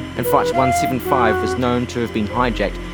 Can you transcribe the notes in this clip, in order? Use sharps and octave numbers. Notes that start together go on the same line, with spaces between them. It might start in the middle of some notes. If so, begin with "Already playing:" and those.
B4
F5
F#4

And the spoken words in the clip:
and Flight 175 was known to have been hijacked